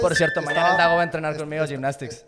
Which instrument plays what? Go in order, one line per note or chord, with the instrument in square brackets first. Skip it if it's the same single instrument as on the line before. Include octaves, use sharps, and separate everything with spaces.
[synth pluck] G6 A6
[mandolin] A5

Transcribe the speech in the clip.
Por cierto, mañana el Dago va a entrenar es- conmigo gymnastics.